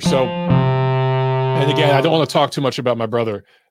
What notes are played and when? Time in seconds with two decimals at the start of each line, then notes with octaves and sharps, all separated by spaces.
0.06 F3
0.50 C3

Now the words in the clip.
So, and again, I don't want to talk too much about my brother